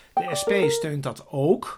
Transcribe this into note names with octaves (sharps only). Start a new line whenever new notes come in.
G5
D5
A#4
A#4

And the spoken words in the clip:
De SP steunt dat ook.